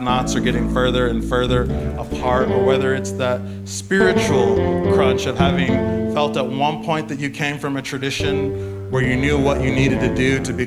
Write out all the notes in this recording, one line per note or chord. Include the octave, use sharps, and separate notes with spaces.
A1 A2
A1 A2
C2 C3
D2 D3
D2 D3
G3
A3
G2 G3
A3
G3
A2 A3
G2 G3
F2 F3
G2 G3
F2 F3
A2 A3
G2 G3
C3
D2 D3
D2 D3
C3
A2
C2 C3
A1 A2
F2
F2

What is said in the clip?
nots are getting further and further apart, or whether it's that spiritual crunch of having felt at one point that you came from a tradition where you knew what you needed to do to be